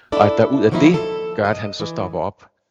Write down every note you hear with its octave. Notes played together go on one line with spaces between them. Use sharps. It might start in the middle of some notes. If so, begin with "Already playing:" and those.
D4 E4 A4 D5
D#3 F3 F#3 A#3 D#4 E4
A4
D#5
E3